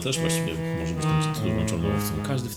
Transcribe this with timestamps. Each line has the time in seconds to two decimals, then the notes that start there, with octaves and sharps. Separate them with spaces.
0.13 E3
0.57 E3
0.98 D#3
1.40 A2
1.82 G#2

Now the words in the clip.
też właściwie może być tą tytułową czarną owcą. Każdy w